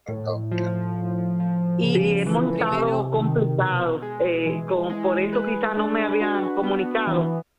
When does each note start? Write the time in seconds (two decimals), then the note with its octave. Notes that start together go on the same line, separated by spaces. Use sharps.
0.08 A2
0.51 F3
0.95 A2
1.40 F3
1.83 C#3
2.26 E3
2.70 C3
3.14 D#3
3.58 B2
4.02 G#3
4.46 E3
4.90 G#3
5.33 B4
5.77 D4
6.21 F#4
6.63 B3
7.07 E3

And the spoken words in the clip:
República Sí, hemos estado complicados, eh, con, por eso quizás no me habían comunicado,